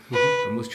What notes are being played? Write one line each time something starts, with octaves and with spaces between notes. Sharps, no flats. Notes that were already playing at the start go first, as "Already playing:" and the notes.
B4